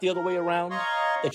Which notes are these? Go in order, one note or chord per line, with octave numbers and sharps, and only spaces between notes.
A#4
C#5 D#5 F5 A#5 C6 C#6